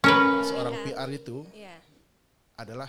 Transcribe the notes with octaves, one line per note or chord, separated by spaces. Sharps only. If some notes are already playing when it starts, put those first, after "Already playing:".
C#4 A#4 B4